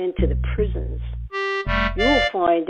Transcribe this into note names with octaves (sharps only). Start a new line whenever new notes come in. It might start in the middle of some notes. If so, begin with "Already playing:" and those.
B1
A#1
G4
F1 G3 A3
D5 F5